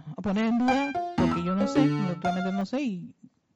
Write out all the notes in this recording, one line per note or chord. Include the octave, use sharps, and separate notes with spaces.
G5
F4
E2
E6
C#4
D3
F5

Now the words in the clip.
poner en duda porque yo no sé, no, realmente no sé y,